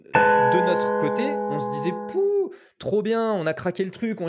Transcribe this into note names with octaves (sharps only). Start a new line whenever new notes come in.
G#3 B4 A5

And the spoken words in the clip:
de notre côté, on se disait, pouh, trop bien, on a craqué le truc, on